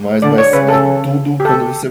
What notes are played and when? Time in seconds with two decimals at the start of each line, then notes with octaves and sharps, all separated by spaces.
0.22 D3 D5
0.38 C#5
0.53 C#3 B4
0.68 A4
1.40 G4
1.45 A4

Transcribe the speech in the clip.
mais, mas é tudo quando você